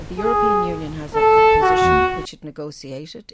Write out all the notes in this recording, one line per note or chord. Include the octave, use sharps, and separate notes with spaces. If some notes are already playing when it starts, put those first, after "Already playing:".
G#4
A4
F#4